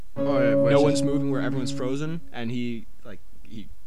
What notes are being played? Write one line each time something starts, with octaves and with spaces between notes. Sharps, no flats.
C#3 C#4 C#5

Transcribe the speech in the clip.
Oh yeah. where no one's just- moving, where everyone's frozen, and he like he